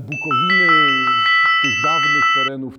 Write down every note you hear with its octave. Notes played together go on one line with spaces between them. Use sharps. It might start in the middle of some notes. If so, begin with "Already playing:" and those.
E7
E6
B6
E6
E7
E6
B6
E6
E7
E6
B6
E6